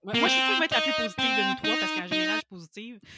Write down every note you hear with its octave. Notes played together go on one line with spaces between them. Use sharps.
A#3
C4
D#4
C4
D#4
D#4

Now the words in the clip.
Moi, moi, je suis sûre que je vais être la plus positive de nous trois parce qu'en général, je suis positive,